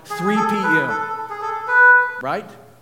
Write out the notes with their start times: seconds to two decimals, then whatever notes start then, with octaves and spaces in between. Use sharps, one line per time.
0.10 G#4
0.26 G#4
0.36 A4
0.63 B4
0.89 A4
1.30 G#4
1.42 A4
1.68 B4